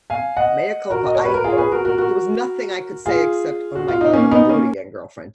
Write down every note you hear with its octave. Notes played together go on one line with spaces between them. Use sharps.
F5 G#5
D#5 F#5
F#4 A#4
D#5
C#5
B4
A#4
F4 G#4
C#5
G#4 B4
F#4 A#4
F#4 A#4
F#4 A#4
F4 G#4
F#4
F4
D#4
A#3 C#4
B3 D#4
A#3 C#4